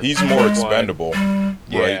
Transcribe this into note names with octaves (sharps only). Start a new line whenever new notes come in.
F#3
G3
G#3
G3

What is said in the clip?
He's more fourth line. expendable, right?